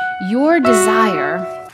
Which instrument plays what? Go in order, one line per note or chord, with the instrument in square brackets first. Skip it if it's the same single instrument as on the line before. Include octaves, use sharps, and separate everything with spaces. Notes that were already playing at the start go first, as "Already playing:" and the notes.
Already playing: [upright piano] F#5 F#6
[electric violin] F#4 [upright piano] E5 E6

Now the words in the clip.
your desire,